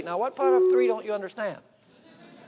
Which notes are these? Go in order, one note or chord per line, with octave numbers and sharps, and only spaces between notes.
F#4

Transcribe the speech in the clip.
Now, what part of three don't you understand?